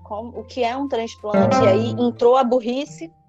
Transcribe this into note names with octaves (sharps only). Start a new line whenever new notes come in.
G3
A2
C4
A2